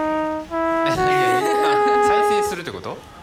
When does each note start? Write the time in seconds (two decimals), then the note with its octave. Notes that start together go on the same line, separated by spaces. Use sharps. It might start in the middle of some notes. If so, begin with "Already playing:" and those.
Already playing: D#4
0.52 E4
0.97 F#4
1.42 G#4